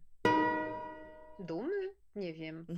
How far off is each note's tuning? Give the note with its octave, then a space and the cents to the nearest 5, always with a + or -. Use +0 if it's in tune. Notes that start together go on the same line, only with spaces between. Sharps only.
D#4 +0 B4 -35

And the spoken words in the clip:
dumy, nie wiem, mhm.